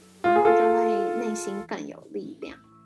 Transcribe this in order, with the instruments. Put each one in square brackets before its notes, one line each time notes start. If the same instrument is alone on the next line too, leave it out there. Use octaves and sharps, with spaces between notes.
[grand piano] F4
G#4
F4 A4